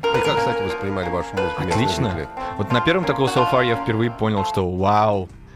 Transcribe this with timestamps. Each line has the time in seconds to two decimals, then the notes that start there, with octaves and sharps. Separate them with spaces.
0.03 F3 A#4
0.14 B4
0.25 A#4
0.37 A#3 C#4
0.70 F3
1.03 A#3 C#4
1.37 F3 B4
1.71 A3 C4
2.04 F3
2.37 A3 C4
2.70 F3 F4
3.03 A#3 C#4
3.27 F#4
3.36 F3 F4
3.70 A#3 C#4
4.04 C3
4.36 F3 A3